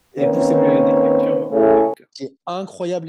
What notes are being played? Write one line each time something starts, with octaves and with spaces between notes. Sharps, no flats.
D#3 A#3 C4 C#4 B4 C#5
C#3 A3 C#4 E4 G#4 C#5